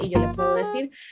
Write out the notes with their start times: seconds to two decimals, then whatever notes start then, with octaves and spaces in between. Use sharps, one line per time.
0.14 G1 G2 F3 A#3 F4
0.38 G4
0.55 A#4
0.62 G#4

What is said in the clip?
y yo les puedo decir